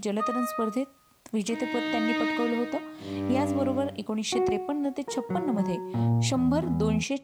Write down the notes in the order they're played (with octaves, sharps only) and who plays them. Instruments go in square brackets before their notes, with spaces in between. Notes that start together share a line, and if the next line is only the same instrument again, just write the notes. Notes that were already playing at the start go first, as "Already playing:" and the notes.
[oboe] D#5
[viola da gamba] D#4
G2
[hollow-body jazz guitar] F#4
A#4
F#3
F#3
A#2
E2
E2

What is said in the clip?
जलतरण स्पर्धेत विजेतेपद त्यांनी पटकवलं होतं. याचबरोबर एकोणीसशे त्रेपन्न ते छप्पन्नमध्ये शंभर दोनशे